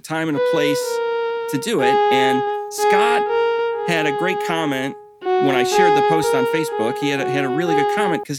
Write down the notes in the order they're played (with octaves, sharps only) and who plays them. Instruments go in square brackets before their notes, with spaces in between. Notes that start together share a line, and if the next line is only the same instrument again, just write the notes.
[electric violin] B4
A#4
G#4
G#4
A#4
G#4
F#4
G#4
A#4
G#4
F#4
G#4